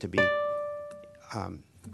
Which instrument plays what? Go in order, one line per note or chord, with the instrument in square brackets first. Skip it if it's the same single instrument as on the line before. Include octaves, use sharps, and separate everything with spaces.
[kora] D5